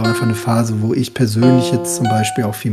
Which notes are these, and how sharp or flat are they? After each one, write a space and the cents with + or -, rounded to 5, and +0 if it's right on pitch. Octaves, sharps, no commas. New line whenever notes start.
F4 +10
F3 -15
F#5 +15